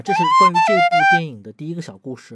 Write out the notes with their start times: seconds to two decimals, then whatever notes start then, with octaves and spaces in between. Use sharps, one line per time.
0.08 G5
0.16 A5
0.24 B5
0.31 C6
0.54 A5
0.67 E5
0.77 F5
0.91 F5
1.00 G5